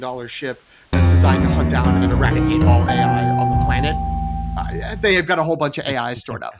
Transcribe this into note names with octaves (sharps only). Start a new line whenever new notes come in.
F2
F#2
D#2
F#2
B1
D#3
F2
B2 G5
A1 D#2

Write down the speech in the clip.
dollar ship that's designed to hunt down and eradicate all AI on the planet they have got a whole bunch of AI stored up.